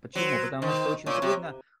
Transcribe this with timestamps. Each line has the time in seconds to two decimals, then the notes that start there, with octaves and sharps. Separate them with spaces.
0.15 F#3 C5
0.61 D#3 C5
1.06 A#2 C#5
1.22 C3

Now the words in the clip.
Почему? Потому что очень трудно